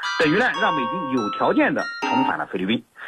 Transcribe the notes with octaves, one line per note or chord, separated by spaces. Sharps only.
B5 D6 D#6 F6 G6 B6
C5 A#5 C#6
E6
F6 A#6
C4 D4 G#4 A5 A#5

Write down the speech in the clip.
等于呢让美军有条件的重返了菲律宾。